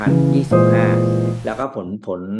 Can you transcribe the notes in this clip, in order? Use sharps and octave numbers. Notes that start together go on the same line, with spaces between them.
C#3 E3
A#2 E3 G#3 C5 D#6